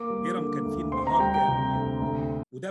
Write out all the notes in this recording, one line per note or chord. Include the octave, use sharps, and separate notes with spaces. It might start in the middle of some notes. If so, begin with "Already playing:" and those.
Already playing: A#3 D6
G3
D3
D2
C4 C6
A#5
G3 G5
G5
C3
D2
D2